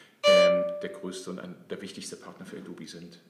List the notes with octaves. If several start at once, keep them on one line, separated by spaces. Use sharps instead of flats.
D5